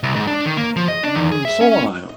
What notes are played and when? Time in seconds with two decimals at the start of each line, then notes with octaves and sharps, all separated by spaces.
0.03 C2
0.16 G#2
0.27 D4
0.46 D#3
0.57 A#3
0.76 F3
0.88 D#5
1.03 D4
1.15 E2
1.32 G#4
1.45 E5
1.61 C#4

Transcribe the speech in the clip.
うん、そうなんよ。